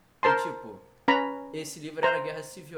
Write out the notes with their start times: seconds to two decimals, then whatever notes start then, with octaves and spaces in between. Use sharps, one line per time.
0.23 A#4 C5 A5 C6
1.08 C#4 B4 A#5 B5
2.03 C5 A#5